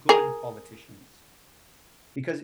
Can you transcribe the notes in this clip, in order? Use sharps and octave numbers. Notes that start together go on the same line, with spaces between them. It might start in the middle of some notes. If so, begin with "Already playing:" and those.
G#4 A#4